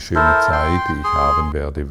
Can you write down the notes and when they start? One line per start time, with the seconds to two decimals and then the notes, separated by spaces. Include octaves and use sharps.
0.15 E4 A4 A#4 C5
0.52 G5 C6
1.04 G#4 C6